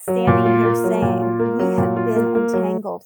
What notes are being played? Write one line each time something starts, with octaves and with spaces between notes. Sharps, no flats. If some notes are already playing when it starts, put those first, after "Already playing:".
F#3
A#2
F4
A#3
F#3
A#2
F4
A#3
F#3
A#2
F4
A#3
A#3
F#3